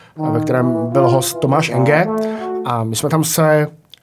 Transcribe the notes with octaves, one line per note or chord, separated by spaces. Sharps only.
D#3
E3
F4
E3
A#2
A3
F#4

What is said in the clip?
uh, ve kterém byl host Tomáš Enge a my jsme tam se